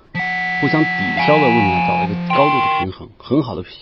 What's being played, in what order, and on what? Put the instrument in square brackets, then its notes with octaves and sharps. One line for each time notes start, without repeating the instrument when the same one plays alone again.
[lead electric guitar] F3 F#5 [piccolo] B6
[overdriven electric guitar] F5 G#5
[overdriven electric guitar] A#4 G5 [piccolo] C6